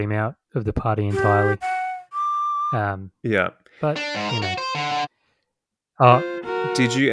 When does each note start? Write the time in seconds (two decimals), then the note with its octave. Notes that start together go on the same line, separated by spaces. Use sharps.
1.12 G4
1.61 F#5
2.13 D6
3.96 D4
4.15 G#2
4.29 A#4
4.42 F#4
4.58 C5
4.75 D3
4.91 D3
6.08 F4 C5
6.44 F#4 A#4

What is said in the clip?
him out of the party entirely. Um, yeah. but you know, uh, Did you